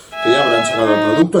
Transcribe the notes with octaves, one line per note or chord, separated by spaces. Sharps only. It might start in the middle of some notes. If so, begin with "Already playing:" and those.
E5 G#5
D#4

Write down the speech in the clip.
que ya habrán sacado el producto.